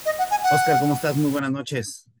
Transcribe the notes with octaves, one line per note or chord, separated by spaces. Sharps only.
D#5
F#5
G#5
F#5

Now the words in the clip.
Oscar, ¿cómo estás? Muy buenas noches.